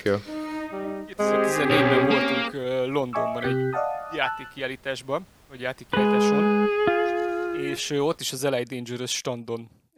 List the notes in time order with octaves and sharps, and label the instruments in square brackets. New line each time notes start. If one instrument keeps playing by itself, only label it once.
[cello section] D#4
[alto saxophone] G3
[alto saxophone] G#3 [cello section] C4 G4 G#4
[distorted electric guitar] B1 [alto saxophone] C#4
[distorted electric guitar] A#3
[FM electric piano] D#5 E5 G#5 C#6 D6 E6
C3 G4 F#6 G6 B6
D5 D#5 F5 F#5 A5 D#6
A5 E6 F#6
[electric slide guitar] G#3 B4 [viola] G#4
[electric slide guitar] F4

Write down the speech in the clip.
jó. 2014-ben voltunk Londonban egy játékkiállításban, vagy játékkiállításon, és ott is az LA Dangerous standon